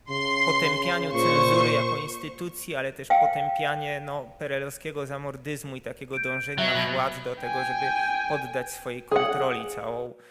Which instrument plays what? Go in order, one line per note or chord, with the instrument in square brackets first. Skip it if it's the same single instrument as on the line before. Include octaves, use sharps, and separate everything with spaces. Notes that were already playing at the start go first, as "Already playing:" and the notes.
[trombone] C#3 [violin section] C6
[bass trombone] A#2 [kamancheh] C5 [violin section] C#6
[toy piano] F5 G5
[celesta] G6 D7
[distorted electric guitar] F#3 [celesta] E5
[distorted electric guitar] B2
[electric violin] G5 G#5
[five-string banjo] G#4 F#5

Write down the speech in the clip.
potępianiu cenzury jako instytucji, ale też potępianie no, perelowskiego zamordyzmu i takiego dążenia władz do tego, żeby poddać swojej kontroli całą,